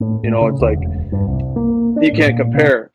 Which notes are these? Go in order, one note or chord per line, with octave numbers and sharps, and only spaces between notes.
A2
A2
C#3
D2
E1
G2
C2
A#3
D4
A2
A#2
C#3